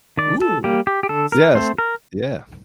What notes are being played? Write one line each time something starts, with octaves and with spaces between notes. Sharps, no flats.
D#3 D5
A4
G3 A#3 G4
G4
G4
D3 A4
A#4
A3 C4 C5
A#4